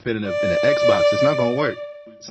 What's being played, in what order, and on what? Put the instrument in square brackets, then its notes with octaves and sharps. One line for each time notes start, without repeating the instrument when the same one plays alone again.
[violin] D5